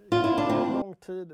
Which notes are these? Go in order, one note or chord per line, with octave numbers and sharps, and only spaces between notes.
F4
E4
D4
D2 C4